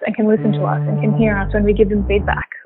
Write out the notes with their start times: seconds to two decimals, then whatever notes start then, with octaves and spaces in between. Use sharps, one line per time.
0.37 D3
1.21 G1
1.95 B1
2.17 D2